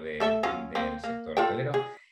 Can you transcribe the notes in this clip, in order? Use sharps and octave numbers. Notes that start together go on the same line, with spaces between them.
A3 A4 E5
F#3 C#4 F4
A#3 C4
A#3
F4 A4 G5
G#4